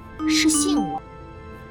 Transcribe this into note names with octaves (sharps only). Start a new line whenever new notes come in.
D#4
D4
G5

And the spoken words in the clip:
是信物。